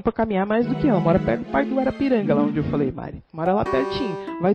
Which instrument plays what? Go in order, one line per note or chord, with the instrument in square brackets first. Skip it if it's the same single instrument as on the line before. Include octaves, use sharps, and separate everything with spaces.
[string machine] D#3 F#3 G#3 B4 E5 F#5
A3 F4 G#4
A3 D#5 G6 C7
D3 G#3 A#3 D4
C#3 F#3 A#3 D#4
[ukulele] F#5
[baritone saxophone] G3 [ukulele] F#4
[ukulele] E4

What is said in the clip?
para caminhar mais do que eu. Ela mora perto do Parque Guarapiranga, lá onde eu falei, Mari. Mora lá pertinho. Vai